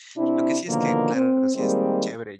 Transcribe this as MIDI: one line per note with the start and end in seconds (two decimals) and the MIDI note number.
0.17 0.57 48
0.17 0.57 60
0.17 0.57 62
0.17 0.57 64
0.67 1.11 47
0.67 1.11 50
0.67 1.11 51
0.67 1.11 53
0.67 1.11 58
1.13 1.51 60
1.56 2.09 51
1.56 2.09 55
1.56 2.09 56
1.56 2.09 58
1.56 2.09 60